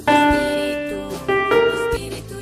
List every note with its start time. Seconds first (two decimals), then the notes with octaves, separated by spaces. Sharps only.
0.07 D4
1.28 G4
1.51 A#4